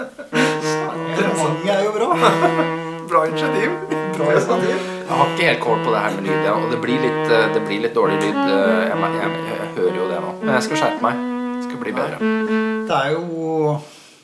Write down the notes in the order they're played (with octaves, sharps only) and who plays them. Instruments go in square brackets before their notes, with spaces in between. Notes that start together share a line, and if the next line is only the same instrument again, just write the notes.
[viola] D#3
D#3
E3
E3
D#3
D#3
E3
F#3
E3
E3
D#3
E3
D#3
D#3
C#4
A3
E3
E3
F#3
A3
D#4
B3
A3
A3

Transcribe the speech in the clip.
Evenementet er jo bra. Bra initiativ. Bra initiativ. Jeg har ikke helt kål på det her med lyd, ja. og det blir litt, eh, det blir litt dårlig lyd. eh, Jeg, jeg, jeg, jeg hører jo det nå. Men jeg skal skjerpe meg. Det skal bli bedre. Det er jo